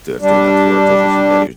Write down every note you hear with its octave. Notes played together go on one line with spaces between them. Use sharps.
G3 D4